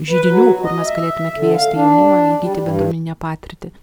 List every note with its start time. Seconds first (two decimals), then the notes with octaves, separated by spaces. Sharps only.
0.10 B4
0.27 F#3
0.64 D#5
0.85 E5
1.34 D3
1.56 F5
1.74 D4
2.40 G3
2.62 G2